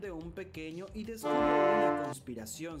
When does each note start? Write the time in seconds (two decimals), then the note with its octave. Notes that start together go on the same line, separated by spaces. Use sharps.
1.24 D3 D4 F4 A4